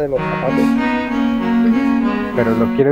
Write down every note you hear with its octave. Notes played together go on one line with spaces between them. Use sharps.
D#3 F#3
A#3 C#4
B3 D#4
A#3 C#4
F#3 A#3
A#3 C#4
G#3 B3
F#3 A#3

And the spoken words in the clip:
de los zapatos pero lo quiere